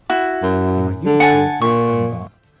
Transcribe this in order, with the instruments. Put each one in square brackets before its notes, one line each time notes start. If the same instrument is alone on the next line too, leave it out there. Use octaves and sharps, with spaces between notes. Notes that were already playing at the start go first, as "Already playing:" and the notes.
[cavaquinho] E4 F#4
[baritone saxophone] F#2
D3
[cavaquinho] F#5 G#5 A5
[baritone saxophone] A#2 [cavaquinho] C#6